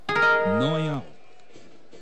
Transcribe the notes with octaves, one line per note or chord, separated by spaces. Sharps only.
G#4
A#4
D#5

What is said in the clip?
No hay out.